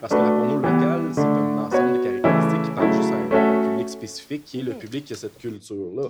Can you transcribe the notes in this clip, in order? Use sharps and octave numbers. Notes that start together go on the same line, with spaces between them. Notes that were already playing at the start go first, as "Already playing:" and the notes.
A3 D4 F#4 B4
E3 G3 B3
D3 A3 D4
B3 F#4 C#5
C#3 E3 A3 C#4 E4
C#3 F#3 A3 E4
A3 C#4 F#4 A4 E5